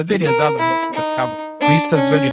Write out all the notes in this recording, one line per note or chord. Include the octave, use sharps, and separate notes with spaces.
A#4
E4
D#4
D4
C#4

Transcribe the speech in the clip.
are various other losses that come. For instance, when you're